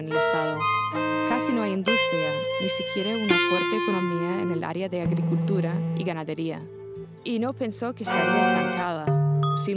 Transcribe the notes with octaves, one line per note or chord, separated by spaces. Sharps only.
A#4 E5
C6 D#6
D#4 C5
C5
F4
E3 F#3
F#3 A#3 G4 C5 F#5
D3
D#6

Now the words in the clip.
en el estado Casi no hay industria, ni siquiera una fuerte economía en el área de agricultura y ganadería. Y no pensó que estaría estancada, sin